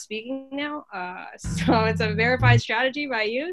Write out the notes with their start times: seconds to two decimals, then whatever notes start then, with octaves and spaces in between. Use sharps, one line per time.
1.44 F#2 E3
2.40 C2 A#2 D#4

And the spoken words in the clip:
speaking now. Uh, so it's a verified strategy by you.